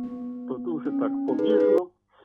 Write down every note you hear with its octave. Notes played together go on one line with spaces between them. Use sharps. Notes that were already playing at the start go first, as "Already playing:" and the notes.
Already playing: B3
C#4
D#4
G#4 B4
G#4 B4
G#4 B4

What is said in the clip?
то дуже так побіжно